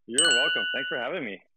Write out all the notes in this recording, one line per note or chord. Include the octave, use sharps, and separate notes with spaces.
F#7
F#6
F7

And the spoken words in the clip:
You're welcome. Thanks for having me.